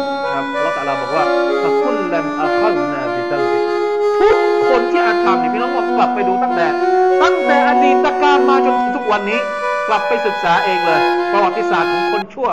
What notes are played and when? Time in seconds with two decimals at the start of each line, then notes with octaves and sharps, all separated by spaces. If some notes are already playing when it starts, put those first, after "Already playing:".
Already playing: C#4
0.23 B4
0.54 D5
0.86 C#4
1.17 F4
1.49 G#4
1.80 D4
2.10 D4
2.42 F4
2.74 D4
3.05 F4
3.37 G#4
3.67 G#4
3.99 G#4
4.31 F4
4.62 F4
4.93 F4
5.23 B3
5.55 F4
5.87 B3
6.17 B3
6.49 F4
6.80 F#4
7.11 C#5
7.43 B3
7.74 F#4
8.05 F#4
8.37 B3
8.68 B4
9.00 B4
9.31 D5
9.62 B4
9.92 G#5
10.24 B4
10.55 G#5
10.87 F4
11.17 F4
11.49 F4
11.80 G#5